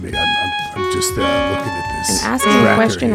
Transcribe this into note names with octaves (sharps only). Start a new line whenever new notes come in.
G#5
F#4
C#4 D5
A5
G#3 C#5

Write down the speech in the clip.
me? I'm I'm, I'm just uh, looking at this. I'm asking a tracker question